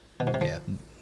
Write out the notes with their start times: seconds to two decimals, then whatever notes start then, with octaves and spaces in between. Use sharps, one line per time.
0.20 B2
0.27 G#2
0.34 C3
0.41 F3